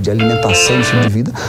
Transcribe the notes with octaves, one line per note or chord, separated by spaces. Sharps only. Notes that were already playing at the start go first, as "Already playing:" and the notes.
A4 F5
F3
G3
G#2 D5
B3